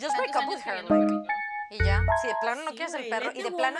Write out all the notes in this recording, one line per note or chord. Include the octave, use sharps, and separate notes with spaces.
G#5
G#3 D#4 D#5 F5 D#6
G#5 A6 C#7
G#1 F2 A4 F#6 A#6 C#7
E5 A5 A#5 C6 G#6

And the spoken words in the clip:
just break up with her, like. Y ya, si de plano no Sí, quieres el güey, perro y the de plano